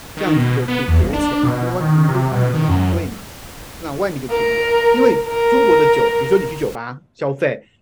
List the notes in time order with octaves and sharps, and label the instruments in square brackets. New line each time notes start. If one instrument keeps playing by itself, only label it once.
[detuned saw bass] D#3
B2
B3
E2
G1
D4
B2
D#3
C3
B2
D#3
F#2
[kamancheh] A#4
A#4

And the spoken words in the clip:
这样子就可以节约钱嘛，因为外面里面都因为里面很贵嘛，那外面就便宜点，因为中国的酒，比如说你去酒吧消费，